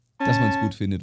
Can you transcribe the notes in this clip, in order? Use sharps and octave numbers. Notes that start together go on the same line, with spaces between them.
C#4 A5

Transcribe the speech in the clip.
dass man es gut findet.